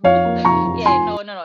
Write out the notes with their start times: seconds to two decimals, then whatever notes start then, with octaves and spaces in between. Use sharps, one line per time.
0.04 F2 C#5 F5
0.25 A#3
0.45 F2 A#5 C#6
0.66 F2
0.86 F3 G#5 C6